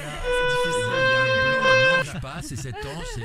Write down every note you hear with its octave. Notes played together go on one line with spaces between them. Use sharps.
B4
C5
C5